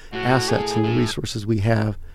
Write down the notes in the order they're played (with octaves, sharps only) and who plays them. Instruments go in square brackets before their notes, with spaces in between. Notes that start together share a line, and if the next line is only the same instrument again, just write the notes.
[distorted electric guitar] A2 [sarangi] F#4
[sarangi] G#4
[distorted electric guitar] A2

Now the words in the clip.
assets and the resources we have